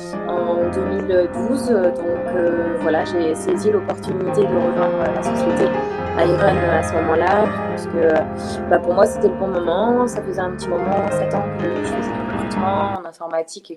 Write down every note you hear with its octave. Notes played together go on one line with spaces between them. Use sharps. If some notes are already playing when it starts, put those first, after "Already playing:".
Already playing: F3 D#5
G#3 D5
F4
C3 A#3
C4
F2 D#4
D4
G3 D4
D4
C2
C4
A#2 A#3
C4
C2
A#3
G3 C4
D4
C2
C4
A#3
C3 C4
D4
C2
D#4
G#2 D4
D#4
G3
F4
G3
G#2
G3
D#2
D#3 C4
A#3
D#2
C4
F3
C2
C3 A#3
C4
C2 D4
C5
G3 G#4
G4
F2
G#4
D#3 C5
D#5
F2
F5
G#2 F5
D#5
G3 F5
G3
D#5
G#2 D5
G#4
F3 G4
G4
G#3
G4
C3 F4
G4
F4
D2 G4
F4
G3 C4
A#3
D2
C4
D3 A#3
C4
D2 C4
G3 C4
D#4
D2
G4
D3
D2
G3 A#4
F5
G#2
D#5
D#3 C5
C5
G#2
G#3 D#4
D4
C2
A#3
A#2
C2
G#2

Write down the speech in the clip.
en 2012. Donc, euh, voilà, j'ai saisi l'opportunité de rejoindre la société Iron à ce moment-là, puisque bah, pour moi, c'était le bon moment. Ça faisait un petit moment, 7 ans, que je faisais du recrutement en informatique et